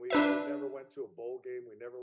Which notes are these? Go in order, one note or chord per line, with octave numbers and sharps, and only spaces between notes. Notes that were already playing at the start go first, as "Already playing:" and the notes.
D4 B4 E5